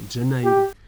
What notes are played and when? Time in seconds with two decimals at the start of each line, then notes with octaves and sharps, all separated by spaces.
0.43 G4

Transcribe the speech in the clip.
De janeiro.